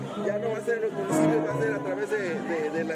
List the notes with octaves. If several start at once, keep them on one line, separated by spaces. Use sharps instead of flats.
G#3
D#3 C#4 D#4 F4 A#4 C#5
C#3 B4